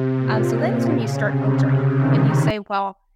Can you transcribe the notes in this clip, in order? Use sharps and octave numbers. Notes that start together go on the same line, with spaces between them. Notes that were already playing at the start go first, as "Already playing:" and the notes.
Already playing: C3
A#2
C#3
C3
C#3
C3 D#3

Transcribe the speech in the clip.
Um, so then is when you start filtering and you say, well,